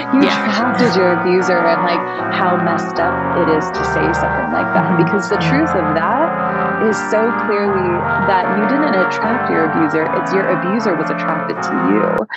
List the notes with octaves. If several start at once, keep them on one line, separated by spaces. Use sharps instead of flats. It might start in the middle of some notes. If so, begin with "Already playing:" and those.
Already playing: B2 G#3 C#4
C4 C5
A2 F3 A#3 B3 B4
B2 F#3 A#3 B3 D4 A#4
F#4
A2 F3 G#3 C4 F#4
E2 C3 F3 A#3 C#4
F#4
D2 C3 D#3 G3 G4
A2 F#3 A#3 A#4
A#3 A#4
F2 D3 F3 A3 A4
G#3 G#4
F#2 D3 F3 G#3 C4
G3 G4
A#2 G3 A#3 D4
G#3 G#4
F2 C3 D#3
A#3 A#4
C#3 F#3 A3 A#3 D4 A4
A#3 A#4
G2 D3 G3 A3 A4
A#3 A#4
C#3 E3 A3 B3 C#4 B4
C4 C5
C#3 F3 A3 D4 A4
A#2 F3 G#3 C4 F#4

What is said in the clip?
you yeah. attracted your abuser and like how messed up it is to say something like that mm-hmm. because the yeah. truth of that is so clearly that you didn't attract your abuser it's your abuser was attracted to you